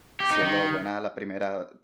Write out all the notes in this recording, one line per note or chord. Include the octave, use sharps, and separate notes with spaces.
G4
D#4
D#3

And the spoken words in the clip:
siendo buena la primera,